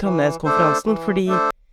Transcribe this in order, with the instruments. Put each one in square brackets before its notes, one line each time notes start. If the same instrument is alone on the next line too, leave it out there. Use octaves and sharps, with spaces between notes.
[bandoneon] E3
A3 D4 A4 C5
E3
A3 D4 A4 C5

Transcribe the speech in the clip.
Trondheimskonferansen, fordi